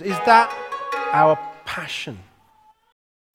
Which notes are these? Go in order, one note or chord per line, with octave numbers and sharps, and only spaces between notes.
B3 G#4 B4 D#5
C#5
B4
C#5
C#4 G#4 B4